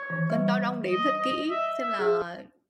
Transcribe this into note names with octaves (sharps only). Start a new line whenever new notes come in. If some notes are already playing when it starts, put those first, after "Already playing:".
Already playing: C#5
E3
G3
D#5
D#5
E5
E5
G#4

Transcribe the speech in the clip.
cân đo đong đếm thật kỹ xem là